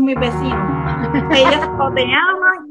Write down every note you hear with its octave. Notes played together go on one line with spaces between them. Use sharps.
D#2
F#3
D#2
C#3
D#2
A#3
F#3
F#3
F#3
A#2
F#3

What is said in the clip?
mis vecinos, ellos o te aman